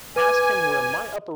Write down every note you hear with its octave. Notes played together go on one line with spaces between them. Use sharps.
B4 G#5 D6